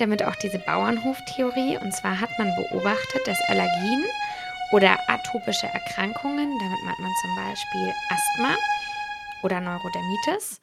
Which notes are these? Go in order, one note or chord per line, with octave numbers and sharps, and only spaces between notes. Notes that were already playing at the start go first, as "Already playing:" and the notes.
D#5
F5
F#5
F5
C5
F5
G#5
F#5
F5
F5
A#5
A#5
G#5
A#5